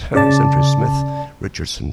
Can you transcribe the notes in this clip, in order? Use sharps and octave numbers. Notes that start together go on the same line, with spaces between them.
C#3 D5 A5